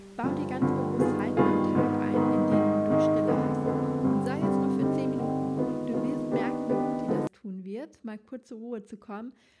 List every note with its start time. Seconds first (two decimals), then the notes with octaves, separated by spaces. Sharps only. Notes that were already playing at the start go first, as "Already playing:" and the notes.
Already playing: G3
0.23 G2 D3 F3
0.62 G2 D3 F3
0.99 G2 D#3 B3 F4 G#4
1.37 G2 D#3 B3 F4 G#4
1.75 G#2 D#3 B3
2.14 G#2 D#3 B3
2.52 G#2 D#3 G#3
2.90 G#2 D#3 G#3
3.27 F2 D3 G#3 B3
3.66 F2 D3 G#3 B3
4.03 G2 D3 G3 C4
4.42 G2 D3 G3 C4
4.79 G2 D3 G3 C4 D#4
5.18 G2 D3 G3 C4 D#4
5.55 D#3 G#3 B3 F4
5.93 D#3 G#3 B3 F4
6.31 D#3 B3 D4 G4
6.70 D#3 B3 D4 G4
7.08 D3 F3 G#3 B3 D#4